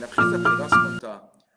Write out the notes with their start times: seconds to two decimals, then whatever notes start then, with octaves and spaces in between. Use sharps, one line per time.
0.18 A#2 F3 D6 F6
0.45 D6 F6
0.72 A#2 D6 F6
0.75 F3